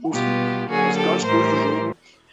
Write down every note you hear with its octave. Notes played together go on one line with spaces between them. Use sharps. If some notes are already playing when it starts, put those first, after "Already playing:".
B2 G3 B3 F4 G4
D3 F#3 A#3 F#4 G#4
G4 A4
A2 E3 G3 A#4 C5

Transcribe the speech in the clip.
uma das piores coisas do jogo,